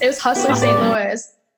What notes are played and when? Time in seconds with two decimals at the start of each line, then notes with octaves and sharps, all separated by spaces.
0.35 B3 E4 F#4 G4 B4
0.49 A2
0.62 D5
0.77 F#3 G#3 C#4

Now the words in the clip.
It was Hustler St. Louis.